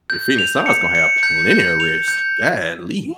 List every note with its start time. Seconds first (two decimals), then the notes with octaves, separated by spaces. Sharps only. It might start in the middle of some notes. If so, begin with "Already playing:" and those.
0.10 G6
0.38 F7
0.66 C#7
0.95 C#7
1.23 G6
1.51 G6
1.80 F7
2.08 G6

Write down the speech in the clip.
If Phoenix Suns gonna have plenty of rest, Golly.